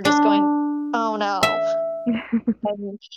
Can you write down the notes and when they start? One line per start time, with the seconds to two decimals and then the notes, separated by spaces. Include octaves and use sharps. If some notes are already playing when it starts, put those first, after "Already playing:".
0.05 D4
1.43 E5